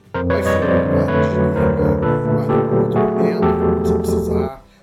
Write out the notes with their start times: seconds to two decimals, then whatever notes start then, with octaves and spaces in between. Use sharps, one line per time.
0.14 F2 A#4 C5
0.30 B4 C#5
0.38 G3
0.45 C#5 D#5
0.62 F2 C5 D5
0.85 D3
1.08 A3 B4 C#5
1.32 F#3
1.55 D2 A#4 C5
1.79 D3
2.02 A#2 A4 B4
2.25 A3
2.49 A#2 G4 A4
2.72 F#3
2.96 A3 F#4 G#4
3.19 F3
3.42 E2 G4 A4